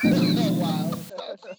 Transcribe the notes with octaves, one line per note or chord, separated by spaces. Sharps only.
B2 D3 D#3 F3 F#3 G#3